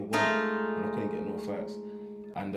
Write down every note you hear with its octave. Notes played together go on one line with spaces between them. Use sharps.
G#3 A3 D#4 F4